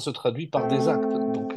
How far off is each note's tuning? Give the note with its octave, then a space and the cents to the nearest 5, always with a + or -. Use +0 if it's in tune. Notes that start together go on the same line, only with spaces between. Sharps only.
A3 -5 C4 +0 G5 -25